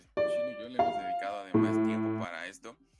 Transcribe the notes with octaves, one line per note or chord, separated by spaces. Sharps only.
D5
F5
A2